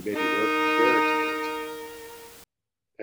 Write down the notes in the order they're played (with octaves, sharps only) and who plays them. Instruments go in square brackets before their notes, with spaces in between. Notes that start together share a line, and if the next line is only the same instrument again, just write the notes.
[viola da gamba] D#4 [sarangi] A#4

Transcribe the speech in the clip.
maybe they're they're experiencing it.